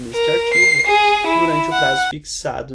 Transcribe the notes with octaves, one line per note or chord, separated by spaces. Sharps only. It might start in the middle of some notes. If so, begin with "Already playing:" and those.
A#4
C7
G#4
E4
F#5